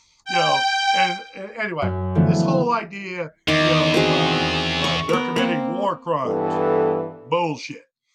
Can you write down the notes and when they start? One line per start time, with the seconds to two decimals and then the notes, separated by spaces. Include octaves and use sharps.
0.25 G5
1.82 F#2
2.15 D3 E3 F3 A3 B3 D4
3.48 E2 D#3 D6
3.94 C4 F#4 G#4
4.84 C#6
5.09 B3 A#4
5.36 A#3 C4
6.25 G2 E3 B3 A4